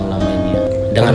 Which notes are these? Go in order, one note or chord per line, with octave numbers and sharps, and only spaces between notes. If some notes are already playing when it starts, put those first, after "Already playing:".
Already playing: A#2
C#4 D#4 D#5